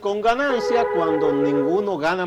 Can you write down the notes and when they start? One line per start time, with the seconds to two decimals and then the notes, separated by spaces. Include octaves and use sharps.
0.50 G#4 B4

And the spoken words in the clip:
con ganancia cuando ninguno gana